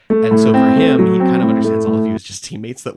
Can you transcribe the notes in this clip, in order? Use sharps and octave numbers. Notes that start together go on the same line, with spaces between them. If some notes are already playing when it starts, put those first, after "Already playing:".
A3
A2
C4
A3
F#3
C4
A2
A3
A2